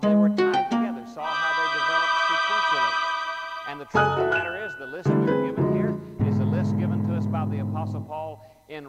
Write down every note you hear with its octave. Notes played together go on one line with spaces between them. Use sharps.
G#3
F#4
G5
A#3
E5 B5 D6 D#6 G6
F#1 A4 G#5 D#6 F#6
F#4 A4 E5
F#6 E7
D3 E3 G3 A3 D4
C4 G#4 B4
F#2 D3 F3 G#3
G#2 B2 D3 G#3